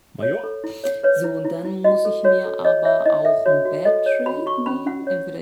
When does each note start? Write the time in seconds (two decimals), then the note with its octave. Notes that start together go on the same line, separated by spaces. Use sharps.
0.23 C#5
0.44 A4
0.64 E4
0.84 C#5
1.03 B4 C#5
1.24 E4
1.44 E4
1.64 E4
1.84 F#4 D#5
2.05 A4
2.24 F#4 C#5
2.45 A4
2.64 C#5 D#5
2.85 C#5 E5
3.06 E4 D#5
3.25 A4 E5
3.46 F#4 C#5
3.65 F#4
3.85 A4 D#5
4.06 C#5
4.26 F#4 B5
4.46 F#4 C#6
4.66 C#4 B5
4.86 C#4 F#5
5.07 C#5